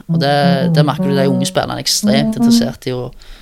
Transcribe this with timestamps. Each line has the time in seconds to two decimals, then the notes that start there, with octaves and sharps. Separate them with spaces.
0.09 E3
0.42 F3
0.60 F3
0.69 E3
0.73 D#3
0.98 F#3
2.03 G#3
2.13 A3
2.39 A#3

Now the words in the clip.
Og det, det merker du de unge spillerne er ekstremt interessert i å,